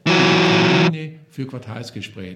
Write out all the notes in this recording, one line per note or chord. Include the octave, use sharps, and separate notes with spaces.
E3 F#3